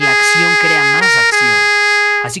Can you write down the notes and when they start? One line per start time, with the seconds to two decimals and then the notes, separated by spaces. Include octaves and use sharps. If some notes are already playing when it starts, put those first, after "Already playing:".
Already playing: G#4
1.02 A#4
1.33 G#4